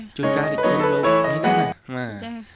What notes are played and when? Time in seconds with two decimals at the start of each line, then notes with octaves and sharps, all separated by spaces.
0.23 C#3 G#3 D#4 C#5
0.43 D#5
0.58 B4
0.63 F#3 B3 D#4 C#5
0.79 A4
0.83 B4
1.03 E3 A3 E4 C#5
1.24 D#5
1.44 E3 G#3 B3 F#5